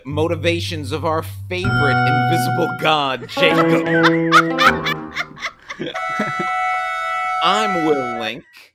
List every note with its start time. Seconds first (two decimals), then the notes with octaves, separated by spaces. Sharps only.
0.11 G2
1.65 B2 F#5 F6
3.37 C#4
3.51 E3
3.86 E3
4.50 C4
4.66 D#2
5.94 E5 F#5